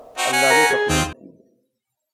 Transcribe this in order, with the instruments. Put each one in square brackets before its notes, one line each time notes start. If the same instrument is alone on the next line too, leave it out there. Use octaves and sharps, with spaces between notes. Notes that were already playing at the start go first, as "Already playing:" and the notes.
[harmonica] C4 D#4 F#4
C#4 F#5 G#5
[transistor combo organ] A#4
G#4
[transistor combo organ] D#2 [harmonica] C4 F4